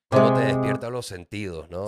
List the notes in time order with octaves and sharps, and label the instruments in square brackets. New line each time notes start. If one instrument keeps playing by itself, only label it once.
[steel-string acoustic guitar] C3 G#3